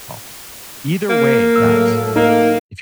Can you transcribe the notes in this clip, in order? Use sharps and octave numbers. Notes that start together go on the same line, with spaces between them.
A#3
A2 F#3 A3 E6
A#3 D#4